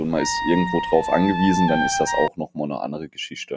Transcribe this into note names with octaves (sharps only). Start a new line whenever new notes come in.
A#5
A5
G5
A#5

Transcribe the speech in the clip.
und man ist irgendwo drauf angewiesen, dann ist das auch nochmal eine andere Geschichte.